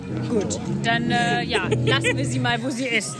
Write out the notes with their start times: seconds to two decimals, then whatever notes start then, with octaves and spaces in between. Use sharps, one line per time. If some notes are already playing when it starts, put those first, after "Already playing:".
Already playing: F#2
0.09 D#3 A3 D#4
0.28 F#2
0.47 D#3 A3 D#4
0.67 C#2
0.86 C#3 E3
1.06 C#2
1.24 C#3 E3
1.43 E2
1.63 B2 A3 C#4
1.82 E2
2.01 B2 A3 C#4
2.21 B2